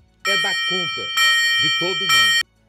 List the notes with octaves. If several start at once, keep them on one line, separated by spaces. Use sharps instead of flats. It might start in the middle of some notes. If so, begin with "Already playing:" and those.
E6 A#6 D7 G7
E6 A#6 D7 G7
E6 A#6 D7 G7